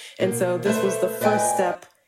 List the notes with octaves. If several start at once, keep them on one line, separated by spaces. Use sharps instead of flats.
B2 A#3
A3 B4 C5 E5
B4 D5 D#5 F5 G5 G#5